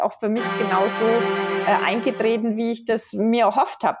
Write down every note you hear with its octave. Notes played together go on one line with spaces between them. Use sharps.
F3 G3 G4